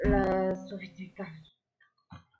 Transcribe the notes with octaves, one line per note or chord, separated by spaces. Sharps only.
C4